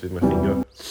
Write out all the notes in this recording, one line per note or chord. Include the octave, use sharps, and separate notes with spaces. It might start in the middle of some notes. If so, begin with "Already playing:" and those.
E2 C3 E3 G3